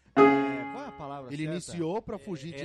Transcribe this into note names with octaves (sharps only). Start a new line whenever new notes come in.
C#3 G#4 D#6